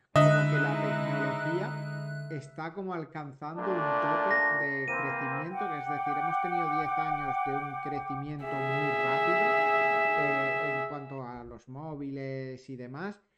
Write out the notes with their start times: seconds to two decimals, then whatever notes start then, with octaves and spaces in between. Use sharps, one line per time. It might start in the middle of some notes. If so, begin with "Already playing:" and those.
0.16 D3 G#3 D#4 E4 D#5 E5 F#6
3.58 A#2 A3 D4
4.31 A#6
4.88 E3 A#3 C4 D#7
5.51 F#5 G5 D6
8.44 G#4 E5